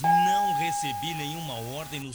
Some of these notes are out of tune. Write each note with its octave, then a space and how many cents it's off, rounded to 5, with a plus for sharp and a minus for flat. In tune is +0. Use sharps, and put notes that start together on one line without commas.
G#5 -30